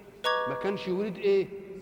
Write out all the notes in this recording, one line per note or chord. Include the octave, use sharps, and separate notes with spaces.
B4 D#5 A#5 C#6 D6 G#6